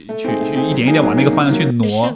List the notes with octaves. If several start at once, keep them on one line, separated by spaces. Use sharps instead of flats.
A3
C4 D#4 G#4
A3
C4 D#4 G#4
F#3
A#3 D#4 G#4
F#3
A#3 D#4 G#4
C3
D#3 F#3 A#3